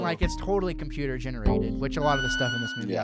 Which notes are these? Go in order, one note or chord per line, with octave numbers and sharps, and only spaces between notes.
D#1 D#4 A#5
G#1 G3 A3 C4
F#6